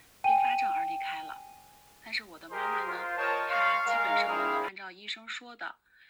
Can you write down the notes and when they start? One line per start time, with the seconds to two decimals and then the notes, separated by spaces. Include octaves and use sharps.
0.24 G5 G#5 D#7
2.50 G4 G#4 A#4 C5 D#5 C6
2.85 F4 C5
3.16 A#4 C#5 D#5 G5 A5
3.49 F5 C6 C#6
3.86 G#3 A#4 F5
4.27 C4 D4 E4 F4 G#4